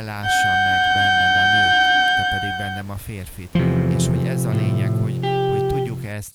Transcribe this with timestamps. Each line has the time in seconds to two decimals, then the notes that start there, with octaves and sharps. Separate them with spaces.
0.25 F#5 G6
3.55 E2 C3 F3
4.52 A2
5.23 G4